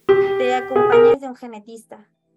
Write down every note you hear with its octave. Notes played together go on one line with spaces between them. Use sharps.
G4
G#4
A#4